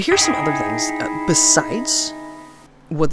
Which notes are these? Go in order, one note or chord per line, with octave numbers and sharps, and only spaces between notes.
D#4 E4 G#4 G5 D#6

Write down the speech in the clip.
here's some other things uh, besides what